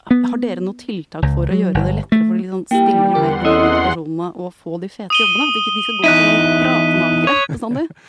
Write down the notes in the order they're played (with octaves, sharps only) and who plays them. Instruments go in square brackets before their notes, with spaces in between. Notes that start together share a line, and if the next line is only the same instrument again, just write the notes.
[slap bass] B3
C#2
F#3
G1
A3
[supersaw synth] G3 [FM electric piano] A#3 E4 G4 [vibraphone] G5
[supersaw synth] E2 F#5 C6 [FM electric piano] D3 A#4 D6
[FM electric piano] C4 C#4 A4 [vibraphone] E4 D#5 D#6
[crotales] D#6 D#7 G7
[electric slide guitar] E2 D#4 E4 [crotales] F#6 B6 D#7
[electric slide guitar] C#5 [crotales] G#6